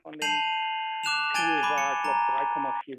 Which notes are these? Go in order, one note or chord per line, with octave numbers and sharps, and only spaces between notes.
A5 G6 C7 D#7 F7 F#7
D6 F#6 E7 F7
G#5 G#6 A6 D7 D#7 G7
B5 D6
C#7
A#5